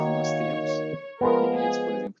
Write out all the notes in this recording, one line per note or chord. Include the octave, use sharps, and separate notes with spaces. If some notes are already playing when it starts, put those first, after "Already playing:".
Already playing: D#3 A#3 D#4 F#4 C#5
F3 G#3 B3 A#4
G#4